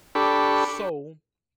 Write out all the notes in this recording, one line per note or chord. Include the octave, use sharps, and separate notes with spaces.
D4 G4 A4 B5 C#6